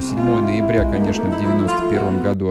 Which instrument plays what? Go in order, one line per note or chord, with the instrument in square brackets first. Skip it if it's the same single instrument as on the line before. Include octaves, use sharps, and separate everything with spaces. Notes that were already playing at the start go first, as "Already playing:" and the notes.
Already playing: [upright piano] C2 C4
G#3
[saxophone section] F4
[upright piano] C4
E4
E4
G#3
[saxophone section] B3 [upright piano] D#4
[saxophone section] A#3
A3
[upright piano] D#4
[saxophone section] A#3
[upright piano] D#4 [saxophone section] E4
[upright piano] F3 [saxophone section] E4
[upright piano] A3
[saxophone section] F4
[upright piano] A3
[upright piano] B3 [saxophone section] F#4
[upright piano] B3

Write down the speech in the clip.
7 ноября, конечно, в 91 году